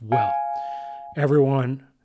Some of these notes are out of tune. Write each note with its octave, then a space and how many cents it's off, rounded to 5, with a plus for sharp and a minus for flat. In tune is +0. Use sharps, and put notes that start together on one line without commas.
F5 -10 G#5 +0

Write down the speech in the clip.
well. Everyone,